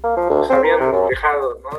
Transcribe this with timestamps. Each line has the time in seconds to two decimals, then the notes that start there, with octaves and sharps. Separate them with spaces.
0.03 A#3
0.17 F3
0.30 D2
0.50 C4
0.64 A#4
0.80 C3
0.92 F#2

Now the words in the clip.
pues habían dejado ¿no?